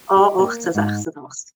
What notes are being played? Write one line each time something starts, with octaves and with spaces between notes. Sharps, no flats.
G4
A#3
G#2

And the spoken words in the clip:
A1886.